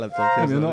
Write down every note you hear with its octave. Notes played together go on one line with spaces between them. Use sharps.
C5 F5 A#5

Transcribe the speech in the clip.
nem tudom Nem, képzelni.